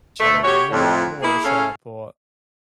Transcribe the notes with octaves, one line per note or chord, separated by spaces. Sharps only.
D2 A3
F#4 G4 C#5
F2 A2
A#3 E4 G#4
C#3 C#4 A4 C#5 F5